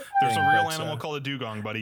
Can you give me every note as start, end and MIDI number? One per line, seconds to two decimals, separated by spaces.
0.13 0.64 79